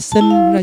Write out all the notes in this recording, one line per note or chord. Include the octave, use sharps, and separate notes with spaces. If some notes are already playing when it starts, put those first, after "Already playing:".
A5
E4
F5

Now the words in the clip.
sinh ra